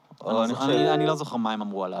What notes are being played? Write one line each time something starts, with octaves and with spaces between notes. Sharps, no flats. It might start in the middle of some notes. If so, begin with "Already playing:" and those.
F#4 A4 F5